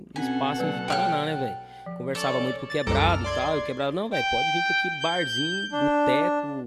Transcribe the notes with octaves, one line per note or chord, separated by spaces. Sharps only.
B2 C4 C#4 A4 F#5 G#5
F#3 A#3 B4
G#4 C#5 G5 F6 F#6
F3
C#4 A4 C#5 D5
A6
C2 F#2 A4 A#5 D6
F6
D5 C6 G#6
G5
G6
D4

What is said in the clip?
um espaço em Paraná, né, velho? Conversava muito com o quebrado e tal. E o quebrado, não, velho, pode vir que aqui barzinho, boteco,